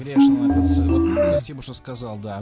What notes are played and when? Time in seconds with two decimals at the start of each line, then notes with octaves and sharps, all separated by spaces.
0.16 C#4
0.50 E2
0.89 E4
1.16 D5